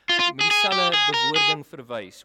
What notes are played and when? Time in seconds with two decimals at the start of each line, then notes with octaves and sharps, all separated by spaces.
0.09 F4
0.19 F4
0.41 G#4
0.51 G#4
0.72 G4
0.94 G#4
1.14 A#4
1.36 G#4